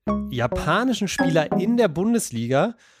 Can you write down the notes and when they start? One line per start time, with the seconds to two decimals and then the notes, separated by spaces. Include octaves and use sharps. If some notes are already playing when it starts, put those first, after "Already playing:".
0.07 C#2 G#3 C#6
0.52 F#3
1.18 F#3 C4 C#4 G#6
1.52 E3 G3 G#3 B3